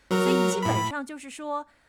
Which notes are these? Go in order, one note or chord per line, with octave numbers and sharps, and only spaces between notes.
F#3 A#4
A2 B5
B5